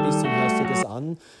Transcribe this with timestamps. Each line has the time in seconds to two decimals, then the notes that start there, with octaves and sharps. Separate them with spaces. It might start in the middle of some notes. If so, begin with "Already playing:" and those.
Already playing: D#3 G3 A4
0.24 A3 F#4
0.65 F#3 F#4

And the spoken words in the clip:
bist und hörst dir das an,